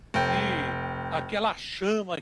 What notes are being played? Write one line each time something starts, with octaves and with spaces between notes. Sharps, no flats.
F1 G5